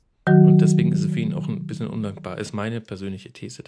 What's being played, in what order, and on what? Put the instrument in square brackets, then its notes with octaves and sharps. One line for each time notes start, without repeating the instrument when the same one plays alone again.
[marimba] D#3 F#3 F#4